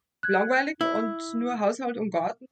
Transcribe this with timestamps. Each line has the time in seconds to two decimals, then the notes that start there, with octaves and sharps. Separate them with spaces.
0.23 F#6 G#6
0.81 E4 E6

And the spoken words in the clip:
langweilig und nur Haushalt und Garten.